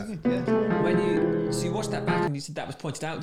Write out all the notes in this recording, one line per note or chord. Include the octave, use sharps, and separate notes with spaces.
C3 B3
A3
G#3
F3
E4
F3
E3 C4
C3
G#3
F3 G#3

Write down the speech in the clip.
yet. yeah. And when you so you watched that back and you said that was pointed out